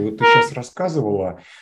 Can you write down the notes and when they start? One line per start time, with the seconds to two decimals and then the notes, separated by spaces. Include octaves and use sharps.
0.22 A#4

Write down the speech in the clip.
Вот ты сейчас рассказывала